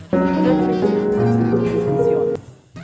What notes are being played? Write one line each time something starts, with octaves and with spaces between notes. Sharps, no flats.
F#3 C#4
D#4
D#3
F#4
G#3 G#4
A#2
F#4
F3 G#4
G#4
C#3
A#4